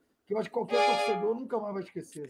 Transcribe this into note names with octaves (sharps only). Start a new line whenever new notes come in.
G#4 D5 F5 G#5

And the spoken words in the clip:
que eu acho que qualquer torcedor nunca mais vai esquecer.